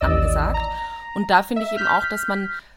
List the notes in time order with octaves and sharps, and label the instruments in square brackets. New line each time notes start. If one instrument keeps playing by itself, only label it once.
[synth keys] A1 D#2 D5 D#5 E6
A#5
E5
F6 G6 B6